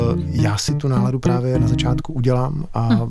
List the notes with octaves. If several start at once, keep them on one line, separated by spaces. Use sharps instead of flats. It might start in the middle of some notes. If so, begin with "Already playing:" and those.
Already playing: F2 D3
F3
D#3
D3
G3
F3
C2 C3 D#3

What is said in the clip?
já si tu náladu právě na začátku udělám a